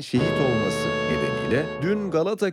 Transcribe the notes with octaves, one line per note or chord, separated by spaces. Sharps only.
D#2 B2 G#3 A3 C#5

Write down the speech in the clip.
şehit olması nedeniyle dün Galata